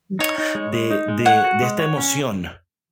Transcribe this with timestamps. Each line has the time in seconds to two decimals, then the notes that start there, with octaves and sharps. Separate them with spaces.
0.19 D#4 C#5
0.38 D#4
0.55 G#3
0.73 G#3
0.91 D#4
1.08 G#3
1.26 C#5 F#5
1.44 F#4
1.62 G#3
1.79 C#5
1.98 C#4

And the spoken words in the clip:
de, de, de, esta emoción,